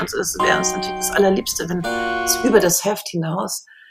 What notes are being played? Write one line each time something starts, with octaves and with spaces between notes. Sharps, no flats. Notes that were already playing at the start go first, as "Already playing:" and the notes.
F#3 D#4 G5 C6 A#6
A#3 F4 F#4 D5 G5 F#6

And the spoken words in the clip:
Und so, das wäre uns natürlich das Allerliebste, wenn es über das Heft hinaus